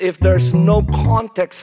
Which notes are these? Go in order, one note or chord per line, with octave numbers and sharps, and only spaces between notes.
F2
B2
E3
C2
D2
A1